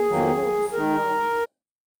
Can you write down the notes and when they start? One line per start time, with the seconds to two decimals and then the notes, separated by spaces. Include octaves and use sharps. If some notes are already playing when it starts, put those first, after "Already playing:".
Already playing: G#4
0.09 F2 D#3 F#3 A#3
0.73 D#3 A#4